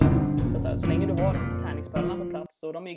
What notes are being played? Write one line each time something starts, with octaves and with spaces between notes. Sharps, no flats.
D3 G3 C4 D4
D#1 F#2 A#2
F#2 A#2 E3
F#1 A#2
F2 A#2
F3